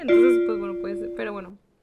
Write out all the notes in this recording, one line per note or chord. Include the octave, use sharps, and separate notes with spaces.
F4 D5